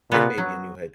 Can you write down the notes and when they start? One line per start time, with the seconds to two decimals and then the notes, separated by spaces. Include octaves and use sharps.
0.11 A#2 B3
0.38 F#3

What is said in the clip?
and maybe a new head